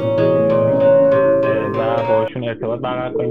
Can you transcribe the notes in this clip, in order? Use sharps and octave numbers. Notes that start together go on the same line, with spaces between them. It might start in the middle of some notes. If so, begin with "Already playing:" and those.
Already playing: A#2 C#4
G#3
A#2
F#3
C3
C3
F#3 C4
A#3
F#3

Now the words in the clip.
ببینیدشون و باشون ارتباط برقرار کنیم.